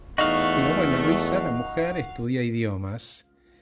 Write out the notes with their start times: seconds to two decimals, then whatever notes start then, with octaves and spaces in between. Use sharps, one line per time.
0.18 E2 A3 D#4 F#4 F5